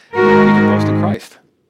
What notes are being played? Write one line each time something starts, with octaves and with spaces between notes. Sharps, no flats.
G#2 D#3 G#3 F#4 A#4